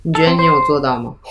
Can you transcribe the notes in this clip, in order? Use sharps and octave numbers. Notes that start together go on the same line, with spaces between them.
A4
C4
C5